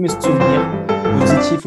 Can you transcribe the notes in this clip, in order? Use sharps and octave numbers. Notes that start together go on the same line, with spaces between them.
G1 A4
E3 C4 C5
G1 C4 C5
E3 A4
G2
G2 A4
G1 A4
G1 C4 C5
E5
D4 D5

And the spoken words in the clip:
mes souvenirs positifs